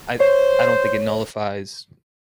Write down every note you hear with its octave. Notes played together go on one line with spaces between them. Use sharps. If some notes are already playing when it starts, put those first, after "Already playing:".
C5 C#5